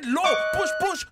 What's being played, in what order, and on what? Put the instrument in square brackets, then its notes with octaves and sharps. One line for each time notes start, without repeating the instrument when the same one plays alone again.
[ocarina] D#5 [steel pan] C#6 D6 [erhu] F#6